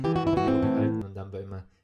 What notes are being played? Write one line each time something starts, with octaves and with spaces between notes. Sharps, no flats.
E3 G4
F#4
E4
E3 F#4
C4
A2